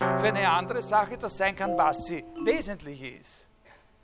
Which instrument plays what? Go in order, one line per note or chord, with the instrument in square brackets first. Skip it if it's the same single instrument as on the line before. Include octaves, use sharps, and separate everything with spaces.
[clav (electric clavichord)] C3 F#3 [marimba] E5 A5
[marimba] E4 C5 F5
C#4 D4 E4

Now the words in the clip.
für eine andere Sache das sein kann, was sie wesentlich ist.